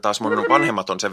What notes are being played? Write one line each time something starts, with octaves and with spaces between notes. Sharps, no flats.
D4
A#4
F#4
A#4
E4